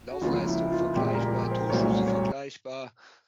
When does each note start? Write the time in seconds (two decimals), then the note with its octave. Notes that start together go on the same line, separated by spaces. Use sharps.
0.11 F#4
0.21 C#2 C#3 F3 A#3 F4
0.47 E4
0.72 F4
0.96 A#1 A#2 F3 G#3 G4
1.15 A#4
1.51 C5
1.70 C2 A#2 F#3 A3 C#5
2.08 C#5